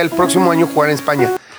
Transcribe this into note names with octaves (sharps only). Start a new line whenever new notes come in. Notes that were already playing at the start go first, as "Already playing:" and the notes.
E4
C#4
C#4
F#4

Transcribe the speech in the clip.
el próximo año jugar en España.